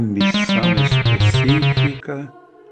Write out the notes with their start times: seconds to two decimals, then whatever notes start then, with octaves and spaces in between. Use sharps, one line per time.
0.21 G3
0.34 G#3
0.49 G3
0.63 F3
0.77 C#3
0.91 C3
1.05 A#2
1.20 G#2
1.34 C3
1.48 C#3
1.62 C#3
1.77 C3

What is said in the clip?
missão específica